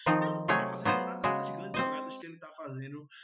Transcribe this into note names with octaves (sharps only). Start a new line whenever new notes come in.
D#3 F3 C4 D#4 F4
C3 F#3 A3 G#4 C#5 G#5
F#3 B3 F4 C5 D#5
C#3 G#3 F#4 G#4
C4 C5 D#5